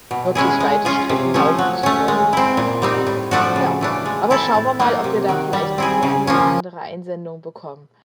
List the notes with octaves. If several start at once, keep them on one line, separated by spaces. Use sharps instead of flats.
B2
G#3 C#4 E4 G#4
G#3
C#4 F4 G#4
C3
F3 A3 C#4
F#3
A3 C#4
G#3
C4 E4
A#2
G3 C4 D#4
A2
F3 A3 D4 F#4
C#3
E3 A3 D4
G#3
C4 E4 A4
A2
F#3 A#3 D#4
C3
D#3 F#3
G3
C4 E4 G#4
C#3
F3 A#3 C#4